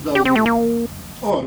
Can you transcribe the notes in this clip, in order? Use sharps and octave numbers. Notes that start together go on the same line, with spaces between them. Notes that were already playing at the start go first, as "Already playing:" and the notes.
G4
C4
A3
A#3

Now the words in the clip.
da lei? Ora,